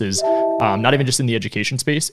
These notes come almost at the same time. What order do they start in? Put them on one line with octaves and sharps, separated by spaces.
G4 D#5 E5 A5 E4